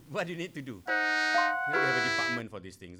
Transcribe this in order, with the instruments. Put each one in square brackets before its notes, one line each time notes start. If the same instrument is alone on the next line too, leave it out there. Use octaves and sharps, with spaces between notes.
[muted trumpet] D#4 [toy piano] C5 [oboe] F#5
[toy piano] F5 C6
[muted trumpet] E4 [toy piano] G4 B4